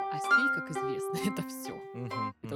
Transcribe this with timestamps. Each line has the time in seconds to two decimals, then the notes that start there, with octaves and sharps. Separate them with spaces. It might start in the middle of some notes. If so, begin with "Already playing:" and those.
Already playing: G4
0.24 D6
0.30 C4 F6
0.75 G4
1.20 C4
1.65 G4
2.10 C4 C6